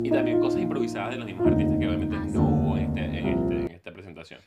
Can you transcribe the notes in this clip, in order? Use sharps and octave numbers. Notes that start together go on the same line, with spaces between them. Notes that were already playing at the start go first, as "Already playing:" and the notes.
Already playing: A#1 A#2
D#4
F4
A#1 A#2 F3
F4
F1 D#2 D3 D#4
F1 D#2 D3
C2 A#2 F3